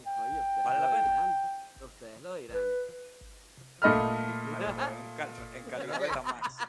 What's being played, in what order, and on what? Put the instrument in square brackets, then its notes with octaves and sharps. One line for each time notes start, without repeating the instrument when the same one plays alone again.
[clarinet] G5
B4
[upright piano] A#2 A3 D#5 B5 F6